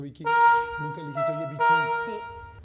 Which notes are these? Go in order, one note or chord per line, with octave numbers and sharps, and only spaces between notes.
A#4
E5
A#4